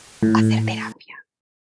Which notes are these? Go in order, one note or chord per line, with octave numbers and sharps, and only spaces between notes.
A2